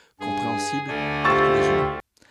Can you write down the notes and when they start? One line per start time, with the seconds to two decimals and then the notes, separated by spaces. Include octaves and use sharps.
0.20 G2 G#4
0.88 D2 A3 D5 G#5
1.24 F4 G4 C5 C#6 E6 A6